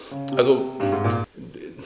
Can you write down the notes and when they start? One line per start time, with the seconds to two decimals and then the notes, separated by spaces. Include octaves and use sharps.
0.11 C#3
0.32 C3
0.80 G2
0.92 G#2
1.04 A#2